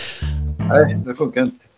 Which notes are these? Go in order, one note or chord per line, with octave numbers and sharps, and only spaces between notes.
D2
G#2 E3 F3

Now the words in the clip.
nej, det funkar inte.